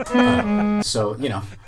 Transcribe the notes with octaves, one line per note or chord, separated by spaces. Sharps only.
B3
G#3